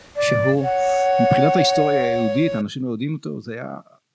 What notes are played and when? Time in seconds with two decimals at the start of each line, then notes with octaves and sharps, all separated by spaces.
0.16 D5
0.64 C#5 F#5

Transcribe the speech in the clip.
שהוא מבחינת ההיסטוריה היהודית, אנשים לא יודעים אותו, זה היה